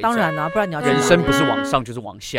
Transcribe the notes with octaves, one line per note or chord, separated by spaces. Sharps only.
C#5
B3 G#4
C#4